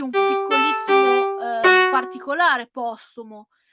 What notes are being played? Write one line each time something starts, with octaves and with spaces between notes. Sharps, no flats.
G4
A4
G4
F#4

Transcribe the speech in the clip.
un piccolissimo eh, particolare postumo